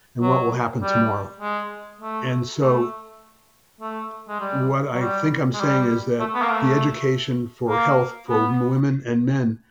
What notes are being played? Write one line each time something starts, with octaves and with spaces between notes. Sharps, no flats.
F#3
G3
G#3
A3
A3
A3
G#3
G3
F#3
G3
G#3
G3
A3
B3
A#3
A3
A#3
B3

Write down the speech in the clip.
and what will happen tomorrow. And so, what I think I'm saying is that the education for health for women and men